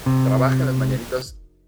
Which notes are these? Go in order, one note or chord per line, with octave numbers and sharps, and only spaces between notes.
C3